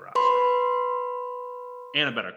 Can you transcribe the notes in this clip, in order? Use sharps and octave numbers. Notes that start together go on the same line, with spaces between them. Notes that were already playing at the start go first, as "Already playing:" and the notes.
B4 B5 C6